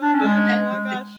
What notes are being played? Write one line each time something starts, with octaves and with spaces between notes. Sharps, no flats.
D4
C#4
G#3